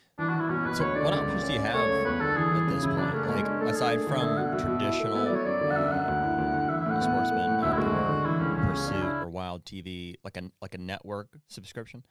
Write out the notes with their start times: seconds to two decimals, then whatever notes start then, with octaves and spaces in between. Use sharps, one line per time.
0.19 E3 D4
0.29 F#4
0.35 E3
0.40 E4
0.50 B2 C#4
0.65 B2 B4
0.81 D2 C#5
0.96 D3 D5
1.13 C#2
1.28 C#2
1.43 C#4
1.59 C#4
1.74 A3 C#5
1.89 C#2
2.04 E2 B4
2.20 D3 A4
2.36 E3 G#4
2.51 E3
2.67 C#3
2.83 C#3 E4
2.97 F#2 D4
3.13 A3 C#4
3.24 D4
3.29 G#3 C#4
3.44 C#4 D4
3.60 A3 A4
3.75 D4 G#4
3.91 A3
4.07 D3
4.21 A3 E5
4.38 B2 F#5
4.53 B2 E5
4.68 B2
4.84 E4
5.00 A3
5.15 B3 E5
5.26 F#3 D5
5.35 C#5
5.46 F#2 D5
5.61 D3
5.71 F#5
5.76 F#2 E5
5.92 F#2 F#5
6.08 D2
6.23 E4
6.38 D2
6.54 D2
6.69 E3 E5
6.80 E5
6.86 A2 F#5
7.01 B3
7.16 E4
7.31 A3
7.47 A2
7.63 D2 E5
7.73 E4
7.78 G#3 F#4
7.93 D3
8.09 D3
8.25 E3 E4
8.40 C#2 C#4
8.56 C#2 C#4
8.71 C#3
8.87 C#4 D4
9.02 E4